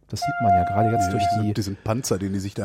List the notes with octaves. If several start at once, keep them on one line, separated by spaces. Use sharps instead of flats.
F5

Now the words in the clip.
Das sieht man ja gerade jetzt ja, durch die diesen Panzer, den die sich da